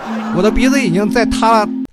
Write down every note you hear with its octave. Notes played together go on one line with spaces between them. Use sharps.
A3
A3
F4
C4
A3
A3
F4
C4
A3
A3
F4
C4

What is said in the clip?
我的鼻子已经在塌